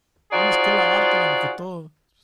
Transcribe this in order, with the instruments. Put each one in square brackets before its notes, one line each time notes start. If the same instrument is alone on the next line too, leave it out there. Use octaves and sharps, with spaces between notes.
[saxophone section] D#4 F4 F#4 G#4 C5 D5